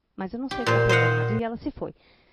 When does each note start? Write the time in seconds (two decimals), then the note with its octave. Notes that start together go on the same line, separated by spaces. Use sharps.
0.51 G4
0.66 A#2 C5
0.89 C5 D#5 F5 F#5